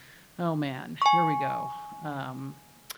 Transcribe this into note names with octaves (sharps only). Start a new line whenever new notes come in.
G#5 C#6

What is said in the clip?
oh man, here we go. Um,